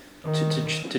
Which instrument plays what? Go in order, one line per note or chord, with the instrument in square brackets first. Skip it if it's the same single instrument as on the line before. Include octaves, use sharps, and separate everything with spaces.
[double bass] D#3